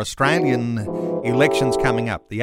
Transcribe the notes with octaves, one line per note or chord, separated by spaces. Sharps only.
E2 F3 D#4 F#4
G#2 B2 E3 F3
F#2 E4 G4 A4 C#5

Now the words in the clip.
Australian elections coming up. The